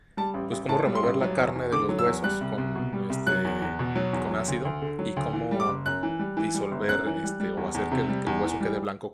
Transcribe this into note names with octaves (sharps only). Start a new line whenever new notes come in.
G3 A5
A1
A1
A2 A5
G3
C6
A1
F#3
E2
E2
D3 D6
F#3
E6
E2
G3 F#6
C2
C2
B2
G3
C2
F#3 F#6
E2
E2
B2
F#3
E2
F#3
D2
D2
D3
F#3
D2
E3
G3
D6
F#1
F#2 F#6
E3
G3
E3
G3
G1
F#2 F#6
E3
G3
G3
E2
E2
C3
G3
E2
E3
G3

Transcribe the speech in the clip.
pues cómo remover la carne de los huesos con este, con ácido y cómo disolver este o hacer que el, que el hueso quede blanco